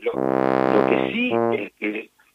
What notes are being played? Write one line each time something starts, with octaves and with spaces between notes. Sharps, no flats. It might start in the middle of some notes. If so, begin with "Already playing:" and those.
C2
A#2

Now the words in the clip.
Lo, lo que sí es que